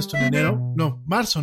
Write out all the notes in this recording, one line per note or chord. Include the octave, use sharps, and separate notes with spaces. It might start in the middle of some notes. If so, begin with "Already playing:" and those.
Already playing: G3
E5
B3
C5
B2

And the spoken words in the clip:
esto en enero, no, marzo,